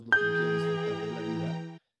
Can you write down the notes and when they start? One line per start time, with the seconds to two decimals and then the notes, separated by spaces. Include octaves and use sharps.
0.12 E3 G#4 G5 A#5 G6